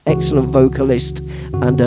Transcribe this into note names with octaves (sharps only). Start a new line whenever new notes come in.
C#2 C#3 E3 F#4
F#2 D3 F#4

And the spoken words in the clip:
Excellent vocalist, and uh,